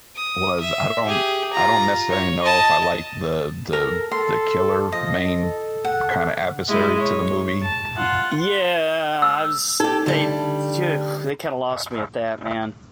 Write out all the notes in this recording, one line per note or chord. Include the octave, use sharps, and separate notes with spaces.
D#6
E5
G4 G#4
F4 A#5
C#5
D#5 A5
A4 A#4
A4 C6
F3 D#5
A4
F#5
G#3 E4
C#5
A5
F4 F#5
E6
D#4 G4 A4
D3 G3 A3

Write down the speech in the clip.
was I don't I don't necessarily know if I like the the the killer main kind of adversary to the movie. Yeah, I was. They, phew, they kind of lost me at that, man.